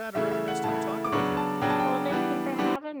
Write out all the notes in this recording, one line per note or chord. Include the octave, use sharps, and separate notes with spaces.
C#3 E3 A3 E4 E5
E5
F#5
C#3 E3 A3 E4 A5
D6
C#3 F#3 B3 D4 C#6
A5
C#3 F#3 B3 D4 G5
A5
G5
E3 G3 B3 D4
E3 G3 B3 D4